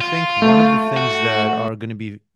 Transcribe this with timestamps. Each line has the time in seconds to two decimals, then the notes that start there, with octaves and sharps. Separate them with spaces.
0.01 F4
0.42 A3
0.97 F#4